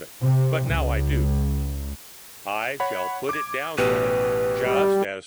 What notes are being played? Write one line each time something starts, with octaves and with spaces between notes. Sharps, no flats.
C3
C#2
C#5 F#5 B5
D6 G#6
A1 B2 G4 B4
G3